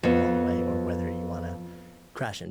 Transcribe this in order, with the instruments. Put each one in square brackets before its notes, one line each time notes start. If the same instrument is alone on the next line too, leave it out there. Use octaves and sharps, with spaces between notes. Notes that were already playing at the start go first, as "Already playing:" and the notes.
[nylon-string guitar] F2 B3